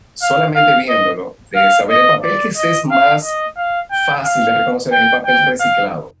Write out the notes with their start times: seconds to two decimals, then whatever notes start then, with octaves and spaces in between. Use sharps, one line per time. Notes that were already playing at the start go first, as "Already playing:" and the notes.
0.22 F5
0.55 F5
0.89 D#5
1.56 F5
1.90 D#5
2.23 D5
2.57 D#5
2.91 F5
3.24 D#5
3.57 F5
3.91 G5
4.25 F5
4.92 G5
5.26 G5
5.60 F5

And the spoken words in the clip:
solamente viéndolo, de saber el papel que es más fácil de reconocer es el papel reciclado.